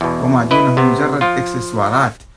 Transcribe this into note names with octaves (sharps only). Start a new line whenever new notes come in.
E2 B2
E4 B4 D#5
C3 B3
F3 F4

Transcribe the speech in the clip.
وما دونه مجرد إكسسوارات